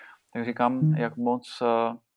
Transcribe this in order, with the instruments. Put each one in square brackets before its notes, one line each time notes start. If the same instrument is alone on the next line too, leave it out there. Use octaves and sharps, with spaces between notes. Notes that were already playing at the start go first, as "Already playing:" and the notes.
[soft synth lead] D#3